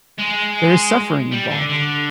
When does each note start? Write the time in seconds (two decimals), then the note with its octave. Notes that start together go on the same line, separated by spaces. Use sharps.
0.18 G#3
1.31 G3
1.50 D3
1.69 D3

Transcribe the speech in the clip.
there is suffering involved